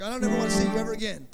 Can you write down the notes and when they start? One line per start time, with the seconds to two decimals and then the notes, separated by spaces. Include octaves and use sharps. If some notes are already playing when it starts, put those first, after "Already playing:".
0.20 F3 G#3 A3 D4 G4
0.51 G3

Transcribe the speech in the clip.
I don't ever want to see you ever again.